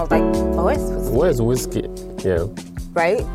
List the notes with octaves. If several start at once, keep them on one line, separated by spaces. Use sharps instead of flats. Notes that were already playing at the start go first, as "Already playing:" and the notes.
F#3 A3 E4